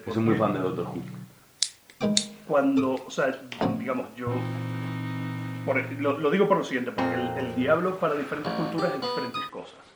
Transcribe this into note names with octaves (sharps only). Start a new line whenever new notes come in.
B2 D3 F#3
D#3 G#3 B4 G5 D6
A4 D6 D#6
A#1 A2 C#3 C4 F#4
A#2 E3 C4 D#4
F2 A#2 A#3 C4
A1
G4
B3
D#6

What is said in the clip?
Que soy muy porque- fan de Doctor Who. Cuando, o sea, digamos, yo por- lo, lo digo por lo siguiente, porque el, el diablo para diferentes culturas es diferentes cosas.